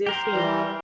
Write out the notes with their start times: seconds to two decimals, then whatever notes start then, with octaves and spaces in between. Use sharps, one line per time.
0.06 G4 A#4 C5
0.33 E3 G3